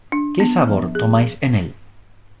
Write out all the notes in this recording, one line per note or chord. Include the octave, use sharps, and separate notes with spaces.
D4
B3
F3
G#4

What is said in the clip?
¿Qué sabor tomáis en él?